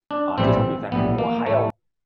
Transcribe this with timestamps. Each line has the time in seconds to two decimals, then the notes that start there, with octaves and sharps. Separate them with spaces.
0.11 D4
0.38 A#1 A2 E3 G3 C4
0.92 A#1 A2 E3 G3 B3
1.18 A#3
1.46 A2 E3 G3 A3